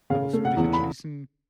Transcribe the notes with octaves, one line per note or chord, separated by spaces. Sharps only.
C#3 F5
A3
F#5
E2
B5